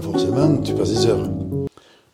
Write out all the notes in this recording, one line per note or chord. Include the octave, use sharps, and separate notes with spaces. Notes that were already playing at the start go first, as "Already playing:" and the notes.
Already playing: E3
C#4 F#4
F#4
G#1 E4
G#2 F#4
G#1 F#4
F#2
C#3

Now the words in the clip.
forcément, tu passes des heures.